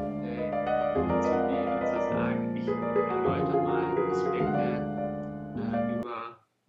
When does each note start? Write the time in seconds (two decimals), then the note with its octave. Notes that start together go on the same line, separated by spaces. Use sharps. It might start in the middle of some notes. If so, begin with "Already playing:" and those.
Already playing: D2 D3 G#3 D5 F5
0.37 B4 D#5
0.52 D5 F5
0.67 D#5 F#5
0.81 D5 F5
0.95 F2 F3 G#3 F4 G#4
1.09 A#4 D5
1.24 B4 D#5
1.33 F#5
1.38 D5 F5
1.53 D5 F5
1.67 D5 F5
1.81 B4 D#5
1.96 A#4 D5
2.10 A#2 F3 G#3
2.67 G#4 B4
2.82 A#4 D5
2.96 G#4 B4
3.10 F#4 A#4
3.25 F#2 D3 F3 F4 G#4
3.39 F4 G#4
3.53 F4 G#4
3.68 F#4 A#4
3.82 F#4 A#4
3.96 G#4 B4
4.11 F#4
4.25 F4 G#4
4.40 D2 D3 G#3 F5
4.47 F#5
4.54 D5 F5
4.97 D5 F5
5.55 A#2 G#3
5.73 D5 F5